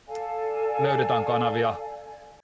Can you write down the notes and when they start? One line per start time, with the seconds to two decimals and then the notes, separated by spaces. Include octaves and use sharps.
0.07 A4 D5 F5 G#5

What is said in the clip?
löydetään kanavia,